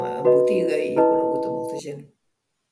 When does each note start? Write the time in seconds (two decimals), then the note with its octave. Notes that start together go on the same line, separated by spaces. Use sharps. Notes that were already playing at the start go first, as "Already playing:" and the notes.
Already playing: F#4 B4 F#5 A5
0.25 F#4 B4 D#5
0.97 E4 B4 D#5 A5